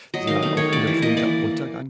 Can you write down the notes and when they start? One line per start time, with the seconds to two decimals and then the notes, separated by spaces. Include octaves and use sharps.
0.14 F#3 D#5
0.27 D#3 F5
0.42 A3 F5
0.57 D#3 C#5
0.72 G3 D5
0.87 E3
1.02 A#3 D#5
1.17 E3 D5